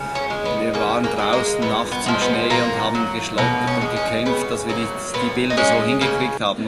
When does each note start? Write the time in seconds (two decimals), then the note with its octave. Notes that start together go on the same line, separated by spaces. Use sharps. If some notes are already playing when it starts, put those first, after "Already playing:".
Already playing: C#3
0.15 C#4
0.30 G#3
0.45 B3
0.74 C#3 A#3
1.04 A#3
1.18 G#3
1.33 A#3
1.62 A#2 B3
1.92 B3
2.06 F3 G#3
2.21 B3
2.50 A#2 A#3
2.95 F#3
3.38 B2 A#3
3.67 C#4
3.81 G#3
3.96 C#4
4.26 C#3 B3
4.69 F#3 A#3
5.14 A#2 B3
5.50 D#4
5.57 G#3 C#4
6.01 C#3 A#3